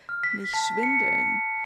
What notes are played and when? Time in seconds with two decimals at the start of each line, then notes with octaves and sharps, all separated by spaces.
0.09 F6
0.23 B6
0.53 A5 B6
0.83 C#7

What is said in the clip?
nicht schwindeln.